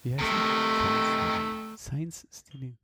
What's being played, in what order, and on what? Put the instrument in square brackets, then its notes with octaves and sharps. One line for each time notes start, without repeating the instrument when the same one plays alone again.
[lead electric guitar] C3 D#3 [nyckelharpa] A3 E5